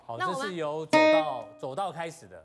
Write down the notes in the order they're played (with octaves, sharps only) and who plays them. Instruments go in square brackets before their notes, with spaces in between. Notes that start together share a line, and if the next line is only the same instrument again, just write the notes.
[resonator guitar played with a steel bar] D#4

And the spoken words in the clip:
好，那我们是由走到走到开始的。